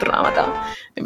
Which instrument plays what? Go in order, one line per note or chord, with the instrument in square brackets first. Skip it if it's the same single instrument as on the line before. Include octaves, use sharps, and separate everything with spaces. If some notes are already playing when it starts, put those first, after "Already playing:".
Already playing: [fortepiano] A#3 A#4
C2
D2 C5
A#4
A3 A4
A4